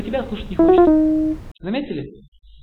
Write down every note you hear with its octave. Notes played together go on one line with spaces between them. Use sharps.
E4
F#4
F4
D#4